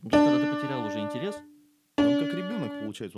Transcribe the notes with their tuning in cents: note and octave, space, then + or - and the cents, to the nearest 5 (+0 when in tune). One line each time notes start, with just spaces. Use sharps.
D4 +10
D4 -40